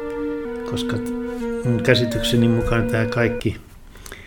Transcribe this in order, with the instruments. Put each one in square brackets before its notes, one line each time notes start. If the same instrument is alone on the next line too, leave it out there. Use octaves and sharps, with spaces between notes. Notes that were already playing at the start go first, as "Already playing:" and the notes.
Already playing: [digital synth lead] D4 [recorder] A#4
[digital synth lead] B3
[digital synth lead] A#3 [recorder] A#4
[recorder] B4
D#5
D5
B4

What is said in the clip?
koska mun käsitykseni mukaan tämä kaikki